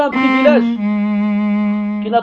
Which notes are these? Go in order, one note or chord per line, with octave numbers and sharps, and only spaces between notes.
C4
A#3
G#3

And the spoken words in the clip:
un privilège qui n'a